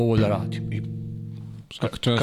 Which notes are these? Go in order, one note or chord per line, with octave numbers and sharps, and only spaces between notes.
A2 D#3 F3